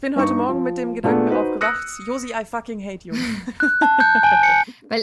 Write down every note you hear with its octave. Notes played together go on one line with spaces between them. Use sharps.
G2 D#4 C#6
F3
A#2 A3 B3 D4 G#4
D#4 F#4 B4 C5
D#6 E6 F#6 A#6 C#7
F#6
A5
G6
G#5
C#7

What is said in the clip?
bin heute Morgen mit dem Gedanken aufgewacht, Josi, I fucking hate you. Weil